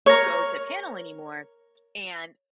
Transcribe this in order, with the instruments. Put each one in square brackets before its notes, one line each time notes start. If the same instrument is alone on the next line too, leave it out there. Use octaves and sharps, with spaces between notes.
[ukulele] A#4 C#5